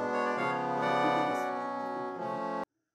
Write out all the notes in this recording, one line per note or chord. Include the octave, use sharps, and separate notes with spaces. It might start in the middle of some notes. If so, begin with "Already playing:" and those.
Already playing: B2 G#3 B3 D4
C#5
D5
C#3 F3 B3 C#5 F5
D5 F#5
B2 F#3 C#4
F3 A3 C#4